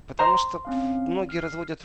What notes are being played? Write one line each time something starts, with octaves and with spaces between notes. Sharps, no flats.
C5 A#5 C6
C4 C#4 F5
F6 C7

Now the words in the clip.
потому что многие разводят